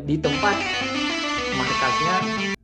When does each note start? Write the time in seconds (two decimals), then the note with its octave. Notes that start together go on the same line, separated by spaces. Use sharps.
0.24 B3
0.33 C4
0.42 D4
0.53 E4
0.60 G4
0.66 F#4
0.74 B3
0.81 C4
0.95 D4
1.10 E4
1.23 D4
1.38 B3
1.52 G3
1.66 A3
2.22 A3
2.38 G3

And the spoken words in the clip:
di tempat markasnya